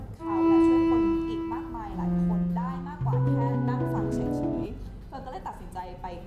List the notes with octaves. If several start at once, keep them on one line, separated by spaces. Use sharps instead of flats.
E4
F3
C3
B4
C#4
B4
B3
B4
E4
G#3
B3
D4
E4